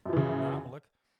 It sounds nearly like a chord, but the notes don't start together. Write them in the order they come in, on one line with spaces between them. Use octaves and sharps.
F#2 F3 E3 C#3